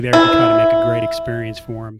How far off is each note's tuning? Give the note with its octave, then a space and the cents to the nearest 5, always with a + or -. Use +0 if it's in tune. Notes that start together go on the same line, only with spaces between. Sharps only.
E4 +5